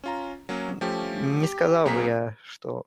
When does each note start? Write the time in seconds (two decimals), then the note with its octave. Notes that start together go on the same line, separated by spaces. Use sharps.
0.04 C#4 F4 A#5
0.49 F#3 A#3 C#4
0.81 F3 A3 C#4 G4
1.43 G4 G5
1.85 B1 A#3 C4 G#4 A#5 B6